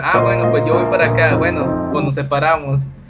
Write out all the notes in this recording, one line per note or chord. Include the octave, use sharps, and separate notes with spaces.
A#2 A#3 F4 C5 D#5
A#2 A#3 F4 C5 D#5
A#1 A#2 A#3
A#1 A#2 A#3
F2 F3 C4 D#4
F2 F3 C4 D#4
D#3 G3